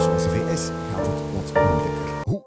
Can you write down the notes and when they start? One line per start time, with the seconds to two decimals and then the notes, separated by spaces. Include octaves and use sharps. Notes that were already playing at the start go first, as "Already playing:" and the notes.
Already playing: E2 E3 A4 C5
0.40 E2 E3
0.98 D2 D3 A#4 D5
1.55 D2 D3 A#4 D5